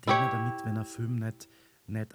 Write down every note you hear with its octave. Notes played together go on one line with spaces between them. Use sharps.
E4 G4 C#5